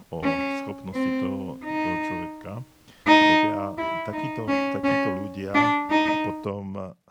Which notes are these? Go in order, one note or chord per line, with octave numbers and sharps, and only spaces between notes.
C#4
C4
D#4
D#4
E4
D#4
C#4
C#4
D4
D#4